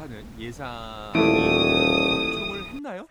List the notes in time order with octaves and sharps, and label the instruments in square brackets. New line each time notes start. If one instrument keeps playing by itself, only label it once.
[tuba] D#1 [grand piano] E3 A3 D7 [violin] D#6